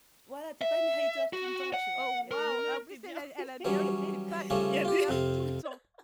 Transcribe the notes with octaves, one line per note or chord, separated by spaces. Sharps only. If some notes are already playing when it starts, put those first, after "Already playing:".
E5
F#4
F#5
A#4
E3 F#3 G3 C#4
C#3 F3 G3 A3 C#4 D4
F4 G4
F2 C3 C4 F5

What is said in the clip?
voilà, t'es pas une hater tout le temps, tu vois. Oh des waouh. moments En plus, elle a, elle a bien dit, t'es pas y a des, hater tout le temps.